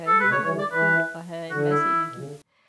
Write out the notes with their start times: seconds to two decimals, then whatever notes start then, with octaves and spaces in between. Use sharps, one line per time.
0.07 A4
0.20 B2 B4
0.31 C#3 C#5
0.42 E3 C#5
0.52 D3
0.59 D5
0.72 E3 B4
1.50 D3 F#4
1.71 E4
2.09 B2
2.16 C#3
2.23 D3